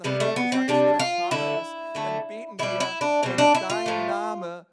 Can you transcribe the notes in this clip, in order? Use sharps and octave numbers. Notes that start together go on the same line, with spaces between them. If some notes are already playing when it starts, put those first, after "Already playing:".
C3 G3 B3
A3
B3
C4
C3 G3 D4
F4
D3 A3 E4
D3 A3
B2 G3 E4
E4
D4
B2 G3 C4
D4
E4
F4
A2 F3 A3